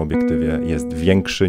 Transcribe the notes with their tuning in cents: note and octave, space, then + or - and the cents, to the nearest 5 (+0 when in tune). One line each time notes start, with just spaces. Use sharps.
B3 -20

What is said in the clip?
obiektywie jest większy